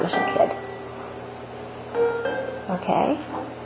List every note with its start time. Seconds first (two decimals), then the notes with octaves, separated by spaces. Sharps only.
0.13 G4
1.95 A#4
2.25 C5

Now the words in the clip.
was a kid. Okay?